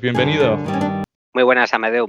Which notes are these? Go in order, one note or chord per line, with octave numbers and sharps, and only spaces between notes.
F#2 D3 G3 G#4
A4
G2 D#3 G3
C#4
D4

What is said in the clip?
Bienvenido. Muy buenas, Amadeo.